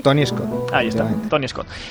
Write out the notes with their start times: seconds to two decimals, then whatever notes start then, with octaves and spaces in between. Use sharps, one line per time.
0.20 B2 G3
0.31 G#3
0.41 A3
0.50 B2 B3
0.80 A2
0.96 E3
1.10 A2 G#3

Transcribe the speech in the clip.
Tony Scott. Ahí está, efectivamente. Tony Scott.